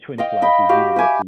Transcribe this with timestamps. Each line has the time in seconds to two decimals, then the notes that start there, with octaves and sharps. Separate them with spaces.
0.18 D#5 F5 G5
0.42 D#5 G5 B5
0.69 F#4 G4 F5
0.96 G4 E5 G#5 D6